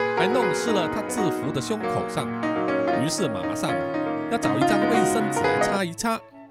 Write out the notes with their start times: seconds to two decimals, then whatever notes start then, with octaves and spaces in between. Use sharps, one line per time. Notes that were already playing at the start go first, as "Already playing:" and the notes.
Already playing: A#2 G#4 B4
0.17 F#4 A#4
0.30 F#3 B3
0.42 G#4 B4
0.68 A#2 D#4
0.92 D#4
1.05 F#3 B3
1.17 D#4 F#4
1.43 A#2
1.80 F#3 A#3
2.18 A#2
2.43 D#4
2.56 F#3 A#3
2.68 C#4
2.88 F4
2.93 D#3 D#4
3.18 C#4
3.31 A#3
3.43 D#4
3.68 D#3 C#4 F4
3.94 D#4
4.06 A#3
4.43 C#3 D#4
4.61 F4
4.69 D#4
4.82 G#3 B3
4.94 D#4 F#4
5.19 C#3
5.36 A#4
5.44 G#4 B4
5.56 G#3 B3 D#5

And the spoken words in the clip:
还弄湿了他制服的胸口上，于是马上啊要找一张卫生纸来擦一擦。